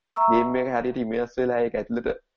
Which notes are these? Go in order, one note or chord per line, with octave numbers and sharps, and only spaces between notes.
E5 A#5 C#6 E6